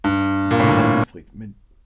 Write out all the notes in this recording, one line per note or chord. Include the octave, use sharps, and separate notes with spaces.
G2
A#2
A2
G2
A2